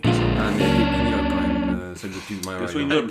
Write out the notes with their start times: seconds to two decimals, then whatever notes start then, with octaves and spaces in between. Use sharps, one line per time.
0.05 A#1 A#2 D3 G#3 F4
0.60 C#2 F#3 A#3 C#4 D4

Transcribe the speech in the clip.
que ça. Ah mais elle était ignoble quand même, euh, celle de Pimp My Qu'elle soit Ride.